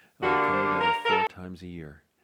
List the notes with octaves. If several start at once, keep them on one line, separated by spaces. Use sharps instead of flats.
D3 G3 A#3 D4 F#4
C5
A#4
A#4
A4